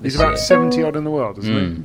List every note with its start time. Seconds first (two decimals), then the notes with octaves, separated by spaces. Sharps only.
0.18 G#1 D#5 C#7
0.50 B3 C#5